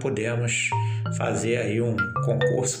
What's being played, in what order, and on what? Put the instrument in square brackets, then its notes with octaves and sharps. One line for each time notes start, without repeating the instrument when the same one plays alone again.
[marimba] A2
E3
F6
C#3
B4